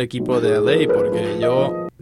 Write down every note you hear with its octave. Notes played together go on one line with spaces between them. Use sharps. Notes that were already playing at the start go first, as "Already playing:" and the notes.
B1
G#4
F3 A#4
B4
F3
D#5
F3